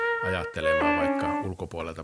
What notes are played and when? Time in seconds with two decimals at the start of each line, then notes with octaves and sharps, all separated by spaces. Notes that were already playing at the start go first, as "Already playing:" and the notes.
Already playing: A#4
0.61 C#5
0.81 D4
1.01 C#4
1.22 D4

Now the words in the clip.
ajattelemaan, vaikka ulkopuolelta